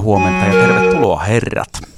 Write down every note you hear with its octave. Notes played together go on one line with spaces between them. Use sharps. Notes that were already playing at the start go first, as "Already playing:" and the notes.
F#3 G#5
A#4